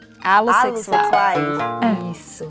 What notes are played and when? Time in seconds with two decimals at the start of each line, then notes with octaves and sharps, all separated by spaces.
0.92 G#4
1.13 F#5
1.35 D3
1.59 A#2